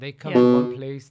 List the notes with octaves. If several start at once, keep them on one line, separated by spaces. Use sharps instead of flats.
B2